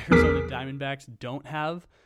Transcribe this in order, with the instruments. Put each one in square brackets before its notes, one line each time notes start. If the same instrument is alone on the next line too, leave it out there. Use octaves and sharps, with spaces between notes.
[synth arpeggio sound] A#1 E2 G#4 A#4 D6 B6